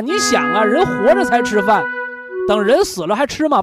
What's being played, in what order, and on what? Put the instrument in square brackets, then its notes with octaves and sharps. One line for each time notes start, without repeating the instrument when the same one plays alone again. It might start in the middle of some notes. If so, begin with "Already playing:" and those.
[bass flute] B3 [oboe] G#4
[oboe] B4
[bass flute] F#4